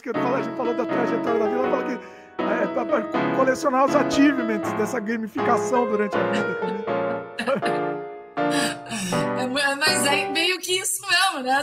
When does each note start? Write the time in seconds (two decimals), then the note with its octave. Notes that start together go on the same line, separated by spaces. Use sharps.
0.14 C#3 F#3 A3 D#4
0.39 E4
0.65 E4
0.89 C#3 F#3 A3 D#4
1.08 E4
1.27 G#4
1.45 G4
1.64 F#3 B3 D#4 F#4
2.39 F#3 B3 D#4 E4
2.64 E4
2.89 D#4
3.14 C#3 F3 G#3 B3 E4
3.88 C#3 F3 G#3 B3 E4
4.13 D#4
4.38 E4
4.63 A2 F3 G#3
5.37 A2 F3 G#3 G#4
5.76 C5
6.13 A#2 F3 G#3 C#4 F4 B4
6.38 A#4
6.62 A4
6.87 A#2 F3 G#3 C#4 F4
7.62 D3 F3 A#3 D4 F4 G#4
8.37 D3 F3 A#3 D4 F4
9.12 B2 G3 B3 D4
9.87 B2 G3 B3 D4 F#4
10.12 G4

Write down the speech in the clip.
que eu falo, a gente falou da trajetória da vida, ela falou que é para colecionar os achievements dessa gamificação durante a vida também. É, mas é meio que isso mesmo, né?